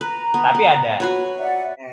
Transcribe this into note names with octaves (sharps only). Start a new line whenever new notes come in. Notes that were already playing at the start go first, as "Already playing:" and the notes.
B4 A#5
B3
B3
F#4 B4 C#5
D5 E5 F#5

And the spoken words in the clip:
Hmm. tapi ada. Nah,